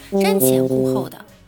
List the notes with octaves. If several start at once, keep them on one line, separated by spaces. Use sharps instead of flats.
G3
C3
C3